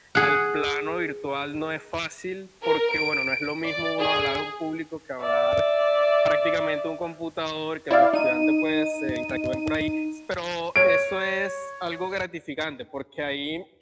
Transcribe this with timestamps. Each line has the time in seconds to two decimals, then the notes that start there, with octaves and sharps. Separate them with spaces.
0.15 G#4 F#5
2.64 A#4
2.93 D7
3.64 D5
4.00 G#4
5.20 D5 E5
7.91 E4 D5 F5
8.13 D#4 D#7
10.76 C#5 D7